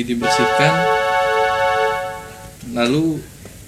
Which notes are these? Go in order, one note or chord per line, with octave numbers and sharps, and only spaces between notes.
A4 C#5 F#5